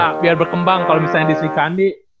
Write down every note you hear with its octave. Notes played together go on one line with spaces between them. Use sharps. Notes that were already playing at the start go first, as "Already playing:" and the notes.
Already playing: D#2 D#3
F2 F3
F2 F3
D#2 D#3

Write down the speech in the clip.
lah, biar berkembang. Kalau misalnya di Sri Kandi,